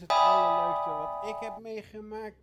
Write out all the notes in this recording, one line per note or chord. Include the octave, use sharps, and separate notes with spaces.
D5 E5 G5 G#5 B5 D#6